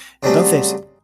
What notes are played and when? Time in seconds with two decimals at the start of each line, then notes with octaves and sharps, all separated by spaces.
0.23 C#3 F#3 G3 A3 C4 C#4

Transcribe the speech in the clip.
Entonces,